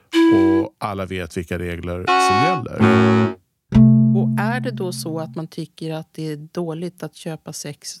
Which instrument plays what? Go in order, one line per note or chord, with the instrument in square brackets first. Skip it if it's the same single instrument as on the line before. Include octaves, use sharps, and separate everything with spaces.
[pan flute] E4
[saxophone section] C#4 F#4
[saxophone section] F#2 [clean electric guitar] A2
[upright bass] C3 A3